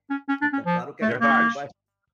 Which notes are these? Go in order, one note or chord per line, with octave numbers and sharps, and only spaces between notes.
C#4
C#4
D4
C#4
F3
A3
A#3